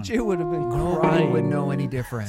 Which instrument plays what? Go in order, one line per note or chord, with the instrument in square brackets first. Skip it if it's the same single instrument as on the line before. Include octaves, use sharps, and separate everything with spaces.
[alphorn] F4
[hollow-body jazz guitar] F#3 D4 A#4